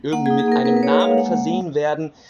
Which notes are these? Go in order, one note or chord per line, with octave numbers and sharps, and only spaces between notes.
A#3 F#5
G#4
D#4
G#4
A#3 A#4
A#3 B4
B4
A#3 C#5
A#3 F5
G#3 F#5
G#3